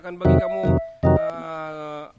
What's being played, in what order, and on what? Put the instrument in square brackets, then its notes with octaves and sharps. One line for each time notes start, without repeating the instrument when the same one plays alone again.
[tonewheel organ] F2 C3 D#3 F#3 [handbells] E5
[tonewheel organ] F2 C3 D#3 F#3
[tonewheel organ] F2 C3 D#3 F#3 [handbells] D#5